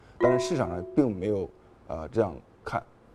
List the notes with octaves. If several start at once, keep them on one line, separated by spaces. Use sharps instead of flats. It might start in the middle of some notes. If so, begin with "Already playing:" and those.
F4 F#4 E5